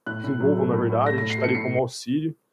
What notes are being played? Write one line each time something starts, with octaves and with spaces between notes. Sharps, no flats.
A2 F#6
A2
F#3
A3
A2
A2
A3 A#6
A#6
A2
C7
A3
C#7
A2 C7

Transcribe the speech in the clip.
desenvolvam, na verdade, a gente está ali como auxílio,